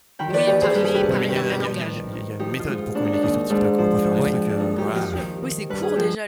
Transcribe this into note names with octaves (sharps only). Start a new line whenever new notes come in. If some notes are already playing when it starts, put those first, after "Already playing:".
D#3 G5 B5
B4 D5
D#2 G4 B4
G#4 C5
G2 B4
G#4
G4 B4
G2
D#3 G4 B4
F2
D#3
D#3
F3 D#4 G4
F4
G#2 D#4
D#2 D4
D#4
D4
D#2 D#4
G#2 D4
F3
F2
F2
D4
D#2 D#4
D#4 G4
F3
D#4 G4
D#3 D#4 G4
D#3
G2 B4
G#4
F3 G4